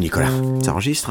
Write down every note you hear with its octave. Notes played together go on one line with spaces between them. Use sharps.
C3